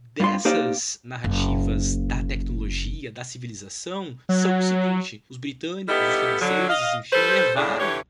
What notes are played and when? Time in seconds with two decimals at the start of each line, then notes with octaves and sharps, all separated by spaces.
0.20 G2 F4 C6
0.45 A#3 D#4 G4 C5 D5 F5
1.24 F#1 A#3
4.29 F#3
5.88 G3 B3 D#4 E4 G4 A4
6.41 D3 F#3
6.69 D#5 F5
7.12 G3 A4 B4 C5
7.56 E2 A2 C#3 D4
7.80 D3 E3 G4 C#5